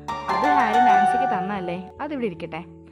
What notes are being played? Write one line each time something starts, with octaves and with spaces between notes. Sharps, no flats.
A#5 D6
G4 D5 A5 C6
F#5 A5
G5 A#5
F#5 A5
G4 D5 F#5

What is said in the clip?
അത് ഹാരി നാൻസിക്ക് തന്നല്ലേ അതിവിടെ ഇരിക്കട്ടെ.